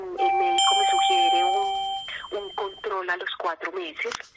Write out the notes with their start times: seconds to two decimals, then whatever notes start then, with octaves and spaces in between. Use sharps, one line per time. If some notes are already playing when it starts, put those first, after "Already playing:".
0.18 G5
0.58 G7